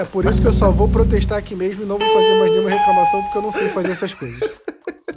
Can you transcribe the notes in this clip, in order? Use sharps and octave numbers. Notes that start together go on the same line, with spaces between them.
F#1 B1 B2 G#3
A4
G#5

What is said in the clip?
É, por isso que eu só vou protestar aqui mesmo e não vou fazer mais nenhuma reclamação, porque eu não sei fazer essas coisas.